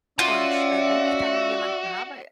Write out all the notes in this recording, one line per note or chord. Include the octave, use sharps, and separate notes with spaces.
C#4 F4 F#4 D5 E5